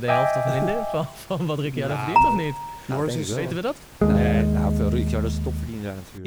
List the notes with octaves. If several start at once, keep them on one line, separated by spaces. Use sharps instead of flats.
D#5 E5 G5 G#5 D6
A#5
D#2 G#3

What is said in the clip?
de helft of minder van, van wat Ricciardo Nou, verdient, of niet? Norris denk is wel. Weten we dat? Nou, ja, Nee. ja, Ricciardo is de topverdiener daar natuurlijk.